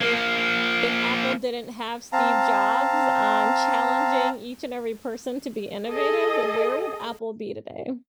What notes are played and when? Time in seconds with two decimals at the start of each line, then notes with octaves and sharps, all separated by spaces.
0.01 F3 A#3
2.13 C4 F5 A5 A#5
5.87 G#4 A4 D#5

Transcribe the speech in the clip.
If if Apple didn't have Steve Jobs on challenging each and every person to be innovative, where would Apple be today?